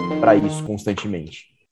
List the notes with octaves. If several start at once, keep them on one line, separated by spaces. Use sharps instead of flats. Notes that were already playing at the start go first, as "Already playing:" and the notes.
Already playing: F2 D#3 C6
D#3
D#3
D#3